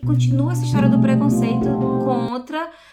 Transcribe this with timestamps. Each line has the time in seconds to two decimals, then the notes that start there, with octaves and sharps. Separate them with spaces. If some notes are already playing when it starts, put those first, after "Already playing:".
0.03 B2
0.31 D4
0.72 C3 F3 G3 A3 G#4
1.28 B3 F4
1.61 D#4 F4 G4 A4
1.81 C4 G4 C5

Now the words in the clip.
continua essa história do preconceito contra